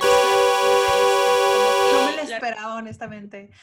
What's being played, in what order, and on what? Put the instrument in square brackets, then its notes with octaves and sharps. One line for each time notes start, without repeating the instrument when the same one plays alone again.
[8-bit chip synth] G4 B4 C#5